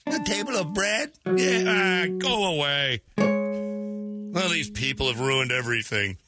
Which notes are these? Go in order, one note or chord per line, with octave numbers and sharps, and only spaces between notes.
D4
F#3
G#3 C#5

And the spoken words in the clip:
A table of bread. Yeah. Ah, go away. Well, these people have ruined everything.